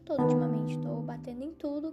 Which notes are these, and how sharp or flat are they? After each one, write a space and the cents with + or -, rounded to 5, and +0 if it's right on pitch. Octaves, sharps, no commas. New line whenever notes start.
D#3 +0 B3 -5 A5 +0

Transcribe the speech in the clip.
todo ultimamente. Tô batendo em tudo